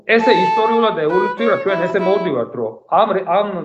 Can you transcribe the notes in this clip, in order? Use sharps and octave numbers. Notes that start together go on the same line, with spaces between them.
A4
B4
C#5
E4
E4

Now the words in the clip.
ესე ისტორიულად ევოლუციურად ჩვენ ესე მოვდივართ რომ ამ ამ